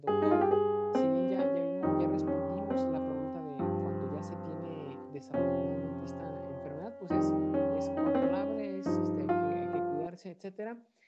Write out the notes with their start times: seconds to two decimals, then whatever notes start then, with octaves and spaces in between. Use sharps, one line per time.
0.07 G2 G3 G#4
0.22 D#4
0.31 F4
0.41 G4
0.51 G#4
0.95 C4
1.39 C#4
1.83 F2 D#3 G3 D#4
2.27 C#4
2.70 C4
3.59 G2 F3
5.34 F2 C3 F3 C#4
7.10 F2 D#3 G3 D#4
7.54 C#4
7.97 D#4
8.06 C#4
8.15 C4
8.22 C#4
8.86 G2 F3 D#4
9.29 F4
9.73 F4